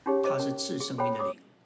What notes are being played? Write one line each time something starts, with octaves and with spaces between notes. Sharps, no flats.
C#4 D#4 G4 G#4 C#5
C5 C#5 D#5 D6
C#4 A#4
G#4
A4 C5 C#5 G5 B5
C#5 D6 D#6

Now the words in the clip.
它是赐生命的灵。